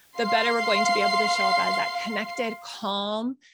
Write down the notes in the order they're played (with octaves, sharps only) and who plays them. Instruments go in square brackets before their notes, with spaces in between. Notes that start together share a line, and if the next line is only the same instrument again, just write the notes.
[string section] F5 C6 C7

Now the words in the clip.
the better we're going to be able to show up as that connected, calm,